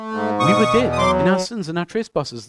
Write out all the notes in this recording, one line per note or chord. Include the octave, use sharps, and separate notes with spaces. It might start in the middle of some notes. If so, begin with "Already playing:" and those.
Already playing: A3
G#2
B2 C#6 D#6
E2
D#6
F#3 C6 D6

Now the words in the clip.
we were dead in our sins and our trespasses.